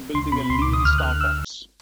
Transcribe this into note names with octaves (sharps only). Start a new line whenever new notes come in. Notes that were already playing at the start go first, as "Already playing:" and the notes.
C#2 C6
B2 B5
C#2 C6
D6
B2
D#6
D2 F6
F#6
D3 F6
E6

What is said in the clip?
building a lean startups.